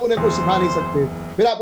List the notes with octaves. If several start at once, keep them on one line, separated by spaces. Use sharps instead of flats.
F#1 E2 C5